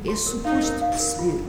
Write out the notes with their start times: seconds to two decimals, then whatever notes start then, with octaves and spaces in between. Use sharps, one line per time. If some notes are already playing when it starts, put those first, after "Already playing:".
0.08 C6
0.27 A#4
0.45 D#4 F5
0.63 A#4
0.82 F5
1.00 A#4
1.19 F4